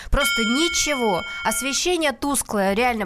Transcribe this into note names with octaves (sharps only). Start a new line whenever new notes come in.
F6 C#7 G7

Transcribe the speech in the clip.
Просто ничего. Освещение тусклое, реально.